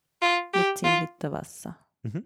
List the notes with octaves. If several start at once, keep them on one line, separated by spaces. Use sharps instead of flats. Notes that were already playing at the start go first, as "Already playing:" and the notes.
F4
G4
F4